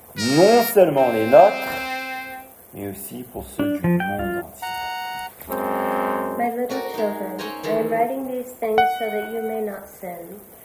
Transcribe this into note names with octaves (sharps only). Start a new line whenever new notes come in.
A#4
C4 C5
D4
F3
G5
F4
F#5 A#5
F#2 G#3 C4
A3 F#4 A#4 D5
G#3 D#4
C4 C#4 G5 G#5 A#5 C6
D#3 E3 G#3
F#5